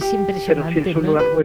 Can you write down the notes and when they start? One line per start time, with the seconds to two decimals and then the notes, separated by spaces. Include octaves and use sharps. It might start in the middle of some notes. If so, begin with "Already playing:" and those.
0.01 G4
1.19 B4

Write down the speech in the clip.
sí impresionante. es un ¿no? lugar muy